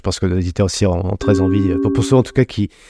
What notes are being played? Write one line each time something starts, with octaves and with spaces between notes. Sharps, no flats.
C#4 G4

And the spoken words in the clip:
pense que l'éditeur aussi ont, très envie, euh, pour, ceux en tout cas qui,